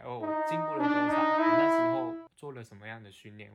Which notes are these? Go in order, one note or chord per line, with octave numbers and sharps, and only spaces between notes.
D#4
D4
D#4
E4